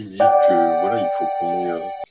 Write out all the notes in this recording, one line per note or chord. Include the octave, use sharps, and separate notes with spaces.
D5 F#5 G5